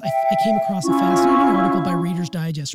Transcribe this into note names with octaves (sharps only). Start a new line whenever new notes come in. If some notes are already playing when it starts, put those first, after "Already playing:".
E5 G5
C#4 E4 F4 C#6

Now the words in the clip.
I, I, came across a fascinating article by reader's digest.